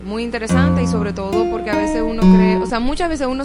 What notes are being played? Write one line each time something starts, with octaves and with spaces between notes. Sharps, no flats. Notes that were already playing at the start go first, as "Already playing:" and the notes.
F2
F4
D#4
F#3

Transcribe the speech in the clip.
Muy interesante y sobre todo porque a veces uno cree, o sea, muchas veces uno